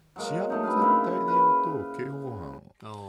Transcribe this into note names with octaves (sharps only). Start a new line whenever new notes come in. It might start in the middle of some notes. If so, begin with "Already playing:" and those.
F#3 G#3 A#3
F#3 A3 D#4
C4 D4 B4 F5
C#3 A#3 E4
B4 F5